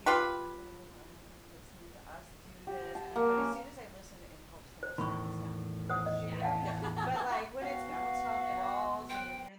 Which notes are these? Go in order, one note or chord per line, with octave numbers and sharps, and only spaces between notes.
F4 G4 B4
G4
A5
A#3
C#4
C5
E2 A2 D#3 B5 C#6
C5 F#5 D#6
D#5
F5 F#5 A5
B2 F#4 F5 G5
C5 F#5 G5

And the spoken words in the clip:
you, I'm like, oh, I'm listening to us do this. Yeah. But as soon as I listen, and it helps to have surround sound in your own Oh, studio. yeah. Yeah. but like when it's bouncing off Yeah. the walls and you're hearing